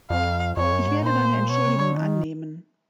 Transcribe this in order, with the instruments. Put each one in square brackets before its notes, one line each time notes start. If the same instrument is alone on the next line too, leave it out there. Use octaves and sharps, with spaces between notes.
[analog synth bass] F2 [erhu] F5
[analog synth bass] F2 [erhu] C#5
[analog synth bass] F#2
G#2
[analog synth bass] A#2 [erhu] C5
[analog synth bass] B2 [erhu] C#5
[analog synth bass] C3
C#3
D3
D#3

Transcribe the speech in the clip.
ich werde deine Entschuldigung annehmen,